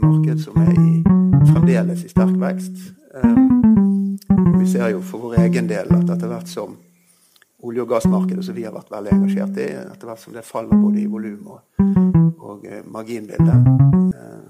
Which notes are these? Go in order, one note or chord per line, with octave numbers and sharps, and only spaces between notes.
D#3
E3
F3
E3
G3
F#3
C#3
D3
D#3
E3
F3
F#3
A#3
C4
B3
A3
G3
G3
F#3
F3
F#3
F3
F3
F#3
G3
G#3
G3
F#3
E3
E3
B2
C3
C#3
F#3